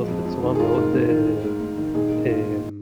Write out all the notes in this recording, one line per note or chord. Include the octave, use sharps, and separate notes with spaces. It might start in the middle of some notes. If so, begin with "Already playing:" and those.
Already playing: F3 G#3
F2
F2
D#3
G#4
G#3 F4 A#4
G#2
G#2
D#3
G#3
G#2
G#2
D#3
A#2 D#4 G#4
G#3
A#2 F4
G#3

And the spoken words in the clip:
על זה בצורה מאוד אה, אה,